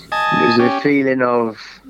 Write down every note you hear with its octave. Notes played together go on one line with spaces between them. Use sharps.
D#5 G#5 A5
C#4 G4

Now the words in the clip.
it was the feeling of